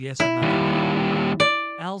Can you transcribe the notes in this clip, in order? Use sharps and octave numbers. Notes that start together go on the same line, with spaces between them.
E4
D#2 G3
D5